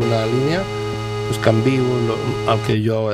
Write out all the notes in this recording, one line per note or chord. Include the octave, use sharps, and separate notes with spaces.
A2 G#4